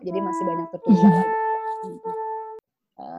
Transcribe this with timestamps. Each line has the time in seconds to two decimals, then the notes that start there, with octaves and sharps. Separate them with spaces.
0.10 E4
0.85 A4
2.05 A4